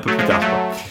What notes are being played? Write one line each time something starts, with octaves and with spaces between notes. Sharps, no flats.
F#3 A3
F3 G#3
F3 G#3
F#3 A3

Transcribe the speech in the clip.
peu plus tard, quoi.